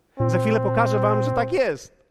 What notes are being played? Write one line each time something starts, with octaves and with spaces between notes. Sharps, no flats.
A#2 C4